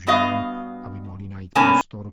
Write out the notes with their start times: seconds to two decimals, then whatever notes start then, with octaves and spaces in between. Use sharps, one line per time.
0.07 G2 B3 F#4 D#5 F5
1.55 G2 B2 A#3 C#4 G#5 A5